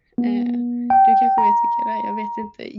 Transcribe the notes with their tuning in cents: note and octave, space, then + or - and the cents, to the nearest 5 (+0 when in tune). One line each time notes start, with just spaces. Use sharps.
B3 -40
G5 -15
A#5 +15